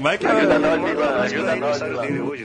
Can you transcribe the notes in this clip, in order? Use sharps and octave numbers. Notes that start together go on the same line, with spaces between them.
F3 B3 D4 A4
B2 G#3 B3
C#3 F3 A3 B4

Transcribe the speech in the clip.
Mike ajuda é. nós, Ivan. Ajuda Ajuda nós, nós, aniversário Ivan. dele hoje.